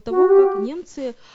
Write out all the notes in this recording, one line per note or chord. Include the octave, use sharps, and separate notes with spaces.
F#4
G4